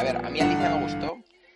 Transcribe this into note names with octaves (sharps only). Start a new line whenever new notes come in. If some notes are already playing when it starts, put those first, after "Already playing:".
Already playing: A#1 A#2 G3 B3
A1 G2 D3 F#5
F5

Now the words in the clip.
A ver, a mí Alicia me gustó,